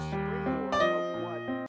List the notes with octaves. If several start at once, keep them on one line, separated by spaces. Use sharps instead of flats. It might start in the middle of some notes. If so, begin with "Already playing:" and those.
Already playing: D#2
G3
C4
D5
F3 D#5
A#2
C4